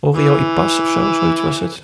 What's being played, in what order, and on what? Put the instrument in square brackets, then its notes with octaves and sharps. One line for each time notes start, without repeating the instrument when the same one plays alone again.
[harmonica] E3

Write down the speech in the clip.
Oreo Ipas of zo, zoiets was het.